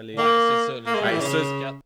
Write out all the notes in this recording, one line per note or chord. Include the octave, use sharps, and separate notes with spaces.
A#3
A#3
G#3
G3
E3
C#3